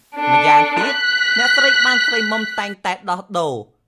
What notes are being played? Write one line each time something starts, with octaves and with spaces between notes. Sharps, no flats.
D4 A4
F#6 B6